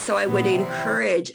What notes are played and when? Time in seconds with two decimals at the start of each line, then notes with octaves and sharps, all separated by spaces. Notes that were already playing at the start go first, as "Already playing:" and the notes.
0.24 A#2 F#3 B3
0.52 C3 E3 G3 C4 E4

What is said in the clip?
so I would encourage